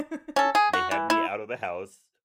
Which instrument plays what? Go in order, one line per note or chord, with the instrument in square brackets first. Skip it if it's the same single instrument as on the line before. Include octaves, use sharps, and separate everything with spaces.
[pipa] C#4 A4
G#4
F#4
E3
E4